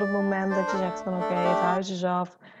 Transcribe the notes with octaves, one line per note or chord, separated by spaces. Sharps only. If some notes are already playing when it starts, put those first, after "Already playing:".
Already playing: D5
D4
D4 C5
A#4
A4
A3
D4
A4
A4
A3 G4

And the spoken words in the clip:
het moment dat je zegt van oké, okay, het huis is af.